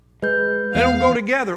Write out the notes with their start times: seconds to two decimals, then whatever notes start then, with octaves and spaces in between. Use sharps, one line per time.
0.22 G#3 B4 G6
0.75 E2 F5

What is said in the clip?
They don't go together.